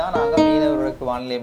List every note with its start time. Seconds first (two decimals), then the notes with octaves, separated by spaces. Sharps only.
0.15 A#4
0.37 D#4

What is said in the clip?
தான் நாங்கள் மீனவர்களுக்கு வானிலை